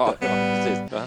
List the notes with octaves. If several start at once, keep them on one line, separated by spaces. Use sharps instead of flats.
A2 G3 B3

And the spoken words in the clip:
Ja, ja, precis.